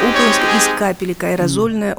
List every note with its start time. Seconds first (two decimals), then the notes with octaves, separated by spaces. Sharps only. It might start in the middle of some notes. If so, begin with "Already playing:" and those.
Already playing: G#3 C4 D#4 G4
0.14 C#5
0.47 G#4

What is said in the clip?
Облако из капелек, аэрозольное mm.